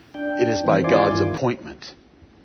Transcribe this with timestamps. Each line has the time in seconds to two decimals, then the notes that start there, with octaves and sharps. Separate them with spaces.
0.14 D4 G5
0.64 D#3 E3 C4
0.84 E4 F4 D5 G#5 C6 D6
1.10 G2 D#3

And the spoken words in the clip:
It is by God's appointment